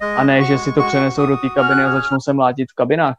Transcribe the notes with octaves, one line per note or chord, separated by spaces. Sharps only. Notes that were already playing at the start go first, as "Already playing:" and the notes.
G#3 D#5
F#4
C#6
G#3
F#4 C#6
F#4
D#6
F#4
C#4 F6
F#6
G#4 F6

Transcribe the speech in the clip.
A ne, že si to přenesou do té kabiny a začnou se mlátit v kabinách,